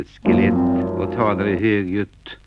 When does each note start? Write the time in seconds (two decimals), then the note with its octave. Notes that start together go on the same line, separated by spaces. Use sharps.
0.25 G#1 F#2 F3 A#3
0.55 C4